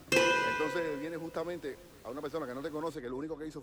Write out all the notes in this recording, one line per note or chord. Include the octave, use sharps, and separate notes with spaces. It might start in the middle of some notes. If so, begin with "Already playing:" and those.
B4 C5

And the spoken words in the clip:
Entonces viene justamente a una persona que no te conoce, que lo único que hizo